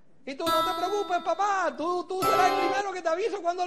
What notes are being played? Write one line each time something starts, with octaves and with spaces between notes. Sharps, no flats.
E4
D4 G4 G#4 C5 E5 F#5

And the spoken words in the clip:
Y tú no te preocupes, papá, tú, tú serás el primero que te aviso cuando